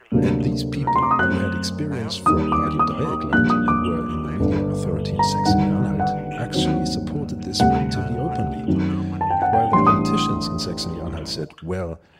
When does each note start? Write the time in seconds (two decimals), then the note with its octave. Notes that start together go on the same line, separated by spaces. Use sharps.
0.12 D2 C3 F#3 A#3 D4
0.87 A#5
0.96 C6
1.02 D6
1.11 D#6
1.19 F#2 F#3 A3 C4 F#6
2.26 D#2 D#3 G3 D#6
2.52 D6
2.79 D#6
3.32 A#1 A#2 G3 A#3 D4 F#6
3.50 D#6
3.68 D6
4.40 G1 G2 D3
5.19 A#5
5.46 G1 G2 D#3 F#5
6.00 F#5
6.54 D#2 D#3 F#3 C4
7.60 D2 C3 G3 F#5
8.67 F#2 D#3 F#3 C4
9.21 A5
9.31 G5
9.42 F#5
9.53 G5
9.73 A1 A2 G3 D4 C6
9.87 D#6